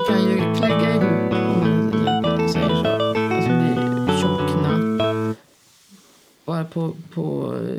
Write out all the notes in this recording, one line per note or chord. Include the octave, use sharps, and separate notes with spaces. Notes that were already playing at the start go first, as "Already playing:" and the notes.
Already playing: B4
A2 A3
A2 E3 A3
E5
A2 E3 A3 D5
A2 F#3 B3
A2 F#3 B3
A2 A3
A2 A3
F#5
E2 E3 A3 D5
A4
E2 E3 A3 A4
D5
B4
A2 A3 E5
D5
A2 A3 A4
F#4
B2 B3
B2 B3
F#2 D3 F#3 A4
B4
F#2 D3 F#3
A2 A3
A2 A3 E5